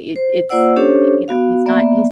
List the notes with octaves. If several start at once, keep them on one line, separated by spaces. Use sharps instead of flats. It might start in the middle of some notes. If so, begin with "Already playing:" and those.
C5
A#3 F4 C5 D5 F#5 E6
C#4 D4 G4 A4 C5 C#5
B3 F#4 F5
A#3 B3 D5 E5